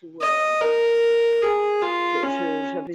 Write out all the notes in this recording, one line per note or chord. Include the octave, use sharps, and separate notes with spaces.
D#5
A#4
G#4
F4
C#4